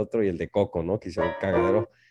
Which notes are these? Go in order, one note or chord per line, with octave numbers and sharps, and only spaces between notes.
C#5 D5 E5 A#5 B5
F4 A#4 B4 D5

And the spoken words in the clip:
otro? Y el de Coco, ¿no? Que hicieron un cagadero.